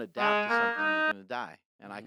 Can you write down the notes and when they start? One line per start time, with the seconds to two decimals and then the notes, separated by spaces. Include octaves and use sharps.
0.19 G#3
0.49 A#3
0.78 D#4